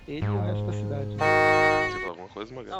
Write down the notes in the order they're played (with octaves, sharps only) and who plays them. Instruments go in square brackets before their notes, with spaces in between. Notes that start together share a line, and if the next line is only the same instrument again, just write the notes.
[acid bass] G#2
[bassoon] D#3 [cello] F#4